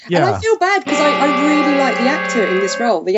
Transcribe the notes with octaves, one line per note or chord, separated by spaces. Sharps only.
F#3 A3 C#4 G4 G#4 D5
C5 C#5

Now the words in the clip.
And I feel bad because I, I really like the actor in this role, the